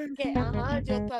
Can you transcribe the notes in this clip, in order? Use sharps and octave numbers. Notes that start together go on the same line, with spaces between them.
C#4
G#1 F#2 C#3 B3
G#3
A#3
G#3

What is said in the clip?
que, ajá, yo,